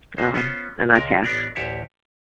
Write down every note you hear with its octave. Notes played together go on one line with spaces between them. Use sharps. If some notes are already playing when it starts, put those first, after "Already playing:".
C#2 C3 G#3 C5
B3 C#4 F4 C5
C#2 A#2 G#3 A#4
A1 B3 D4 A#4 D5
A1 D2 G4 C#5 E5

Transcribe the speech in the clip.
um and i pass.